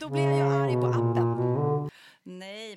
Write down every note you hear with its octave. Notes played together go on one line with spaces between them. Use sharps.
C#3
B2
A#2
A#2
B2
D3